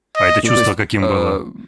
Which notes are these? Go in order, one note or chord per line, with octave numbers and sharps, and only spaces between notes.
D#5
D5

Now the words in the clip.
А это Ну, чувство есть, каким э, было?